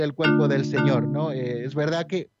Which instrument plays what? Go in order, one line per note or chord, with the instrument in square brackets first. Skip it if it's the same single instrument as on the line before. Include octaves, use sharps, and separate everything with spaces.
[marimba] D3 A3 D4 F4
D3 A3 D4 F4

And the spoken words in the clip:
el cuerpo del Señor, ¿no? Eh, es verdad que